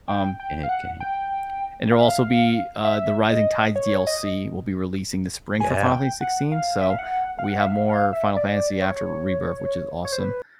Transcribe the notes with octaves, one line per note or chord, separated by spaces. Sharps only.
G5
G5
F5
F#5
G5
F5
E5
F5
E5
D#5
C#5
D#5
G#5
G5
F#5
F5
E5
F5
F#5
F5
F#5
E5
F5
F5
E5
D5
C#5
C#5
C5
B4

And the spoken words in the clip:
Um, can't hate, can't hate. And there'll also be uh, the Rising Tides DLC will be releasing this spring yeah. for Final Fantasy 16. So we have more Final Fantasy after Rebirth, which is awesome.